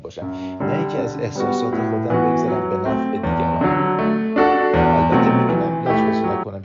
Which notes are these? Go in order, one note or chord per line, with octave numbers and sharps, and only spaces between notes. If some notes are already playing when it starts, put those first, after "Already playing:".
F#2
D3 G3
D3
G3 B3 F#4
A2
E3 B3 F#4
F#3
A3 C4
E2
D3 F#3
A3
D4 F#4 A4
E2
B2 F#3 A3 C4
E3
A3 E4 G4
F#3